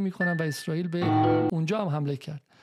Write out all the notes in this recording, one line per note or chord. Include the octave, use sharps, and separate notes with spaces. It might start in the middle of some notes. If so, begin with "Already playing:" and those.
A6
A2 D#3 F#4
D#4 F4 B4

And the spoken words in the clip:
می‌کنن و اسرائیل به اونجا هم حمله کرد.